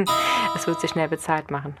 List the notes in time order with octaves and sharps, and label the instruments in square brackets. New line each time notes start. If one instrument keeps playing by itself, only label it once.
[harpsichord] E4 D#5 F5 B5 D#6